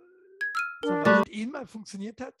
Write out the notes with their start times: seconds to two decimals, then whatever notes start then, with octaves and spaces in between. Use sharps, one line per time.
0.41 G#6
0.55 E6 F6 D#7
0.83 D4 A#4
1.05 G3 A3 D5 D6 F#6 A6